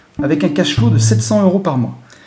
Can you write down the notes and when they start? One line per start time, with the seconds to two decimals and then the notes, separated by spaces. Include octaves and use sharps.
0.19 D4
0.77 A2